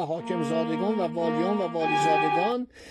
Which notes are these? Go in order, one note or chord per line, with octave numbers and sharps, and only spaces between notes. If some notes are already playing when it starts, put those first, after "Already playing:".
A#3
A#3
G4 G#5